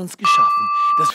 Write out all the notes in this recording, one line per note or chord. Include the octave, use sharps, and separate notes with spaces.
D6